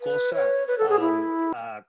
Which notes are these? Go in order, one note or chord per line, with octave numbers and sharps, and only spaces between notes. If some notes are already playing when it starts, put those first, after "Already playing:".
B4
C#5
B4
A4
G#4
E4